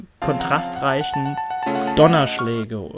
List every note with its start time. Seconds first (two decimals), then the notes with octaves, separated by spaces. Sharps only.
0.22 C#3 F3 C4 F4 F5 A5
0.40 F#5 A#5
0.58 F5 A5
0.76 F#5
0.88 A5
1.01 F#5
1.14 A5
1.25 F#5
1.37 A5
1.50 F#5
1.63 C#3 A3 C#4 F4 A5
1.75 F#5
1.87 A5
2.00 D#5 F#5
2.39 C#6 F6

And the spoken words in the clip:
kontrastreichen Donnerschläge